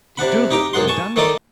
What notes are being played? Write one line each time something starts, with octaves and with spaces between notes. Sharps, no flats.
C3 D4 F#5 B5
D#4 G4 A#5 D6
B1 F#2 G#3 F#5 C6
G#5 A5 C#6
D#3 A3 D#4 D5 D#5 D6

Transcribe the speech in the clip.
Die Dürre und dann